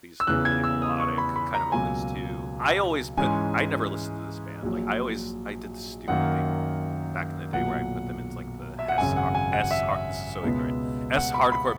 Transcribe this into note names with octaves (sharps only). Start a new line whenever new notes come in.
E6
E2 C#3 E3 B3 F#6
G#6
E6
D#6
C#6
B5
B5
A#5
C#2 B2 F#3 A#3 G#5
G#2 E3 G#3 C#4 G#5
A#1 A#2 F#3
F#2 D#3 A#3 F#5
B1 A#2 F#3 F#5
E5
F#5
G#1 F#2 C#3 G#5
F#5
G#5
F#5
E5
C#2 B2 G#3 B3
F#5
B5
B5